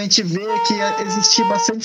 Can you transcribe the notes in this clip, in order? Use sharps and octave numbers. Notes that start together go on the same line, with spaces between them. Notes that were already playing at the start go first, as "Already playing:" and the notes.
A#4
A4
A4
A#4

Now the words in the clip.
gente vê que existem bastante